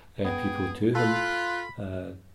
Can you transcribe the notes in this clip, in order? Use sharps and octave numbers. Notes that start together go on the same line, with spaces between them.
B3 G#4 G5
F4 A4 B5 F#6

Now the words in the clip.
uh, people to him, uh,